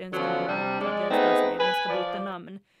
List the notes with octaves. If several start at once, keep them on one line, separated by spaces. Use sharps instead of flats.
D3 F3 F#3 B3 C#4 F4
C3 G3 D4
G#3 D5
A3 B3 C4 D#4 G#4 B4
B4 G#5
F3 D5